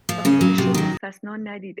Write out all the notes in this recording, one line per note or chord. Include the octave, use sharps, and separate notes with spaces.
F3
C#3 C#4
F#3
C3
D#3 F#3